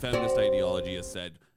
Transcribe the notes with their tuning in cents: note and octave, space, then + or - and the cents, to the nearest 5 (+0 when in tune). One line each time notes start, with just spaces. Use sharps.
C4 +0 F#4 +30 D5 +0